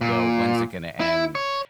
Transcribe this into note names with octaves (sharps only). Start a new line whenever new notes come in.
A#2
E4
C#5